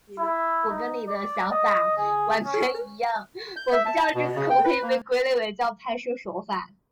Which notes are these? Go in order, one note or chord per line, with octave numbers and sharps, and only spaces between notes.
E4
D#4
D5
D#5
G#4
C#4
G6
E5
A5
B2
C#3
G5
B4
A#3